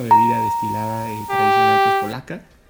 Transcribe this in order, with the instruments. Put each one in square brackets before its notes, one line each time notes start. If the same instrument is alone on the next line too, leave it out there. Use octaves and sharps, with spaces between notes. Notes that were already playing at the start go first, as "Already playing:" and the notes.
[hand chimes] A#5
[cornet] G4